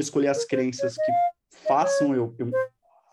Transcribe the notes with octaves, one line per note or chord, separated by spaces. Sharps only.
A#4
C5
C#5
D#5
F5
D#5
C#5
C5